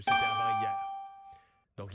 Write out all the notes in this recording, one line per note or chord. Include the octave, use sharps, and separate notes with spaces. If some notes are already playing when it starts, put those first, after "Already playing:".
G5 D6